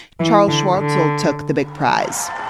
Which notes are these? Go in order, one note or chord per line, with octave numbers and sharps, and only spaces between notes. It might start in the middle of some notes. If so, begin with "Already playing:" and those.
E3
D3
D3